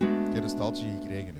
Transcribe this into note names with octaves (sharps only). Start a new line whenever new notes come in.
G#3 A3 B3 D4 F#4